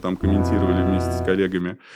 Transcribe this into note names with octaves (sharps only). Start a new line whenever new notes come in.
F2 B2 E4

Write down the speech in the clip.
там комментировали вместе с коллегами.